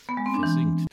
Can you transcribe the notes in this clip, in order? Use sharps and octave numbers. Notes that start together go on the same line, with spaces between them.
B3
G#3
C4
D4
E3